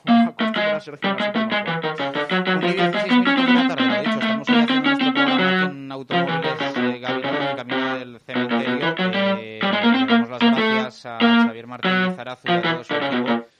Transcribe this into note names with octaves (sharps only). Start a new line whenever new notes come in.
A#3
A3
G#3
G3
G#3
A3
G#3
E3
D#3
C#3
D3
F#3
F#3
F3
F3
G#3
B3
C#4
C4
B3
C4
C4
G#3
A3
A3
B3
A#3
C4
C#4
C4
C#4
C4
F#3
F3
E3
D#3
C#3
B2
C3
C#3
D3
C#3
C3
B2
A#2
B2
E3
F#3
G3
G3
G#3
A#3
C4
A#3
A#3
A3
A#3
F#3
F3
E3
D3
C#3
B2
A#2